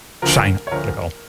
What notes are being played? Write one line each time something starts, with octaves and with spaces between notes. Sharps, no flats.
D2 D3 F3 A#4
C#5
D2 D3 F3 A#4